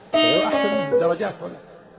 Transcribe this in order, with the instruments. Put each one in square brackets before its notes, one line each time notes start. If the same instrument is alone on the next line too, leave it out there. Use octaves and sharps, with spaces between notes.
[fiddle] D#4 [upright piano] E5
[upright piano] D#5
[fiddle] C#4 [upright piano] D5
[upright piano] C#5
B4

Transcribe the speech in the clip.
غيره أحسن منه. درجات ولا.